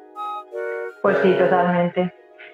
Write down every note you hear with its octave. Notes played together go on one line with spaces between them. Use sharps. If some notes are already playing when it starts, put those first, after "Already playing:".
G#5 D#6
F#4 A#4 D5
F6
C#3 A#4 B4 E5